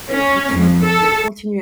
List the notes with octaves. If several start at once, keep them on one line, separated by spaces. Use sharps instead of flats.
C#4
F2
A4